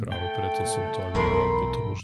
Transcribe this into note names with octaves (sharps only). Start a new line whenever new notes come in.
A3 A4 G5
B1 E2 A#4 B5 C6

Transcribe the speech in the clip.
práve preto som to nehral potom už